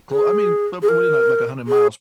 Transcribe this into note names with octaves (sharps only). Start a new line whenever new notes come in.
G#4
G#4
A#4
G#4